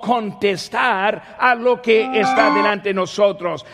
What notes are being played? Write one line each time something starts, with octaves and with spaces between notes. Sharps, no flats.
C4
F#5 G5 D6
D4 C6 C#6 C#7